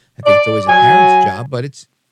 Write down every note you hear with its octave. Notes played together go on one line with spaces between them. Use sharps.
D5
F#3 G#5